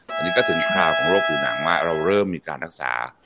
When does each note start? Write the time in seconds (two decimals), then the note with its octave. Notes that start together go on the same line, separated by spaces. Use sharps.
0.11 E5 G#5